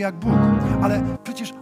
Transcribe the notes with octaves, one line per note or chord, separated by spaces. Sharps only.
C#2 G#2 C#3 F#3 G#3 A#3
A#1 C4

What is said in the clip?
jak Bóg. Ale przecież